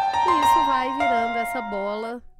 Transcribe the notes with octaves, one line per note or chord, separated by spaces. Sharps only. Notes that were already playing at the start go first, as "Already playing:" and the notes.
Already playing: G5 A5
A#5
C6
A#5
F5